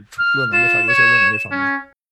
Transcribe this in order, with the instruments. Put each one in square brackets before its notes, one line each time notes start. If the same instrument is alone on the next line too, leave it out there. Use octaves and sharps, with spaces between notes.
[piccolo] F6
[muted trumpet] F4 [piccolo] E7
[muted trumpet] C#5
C#4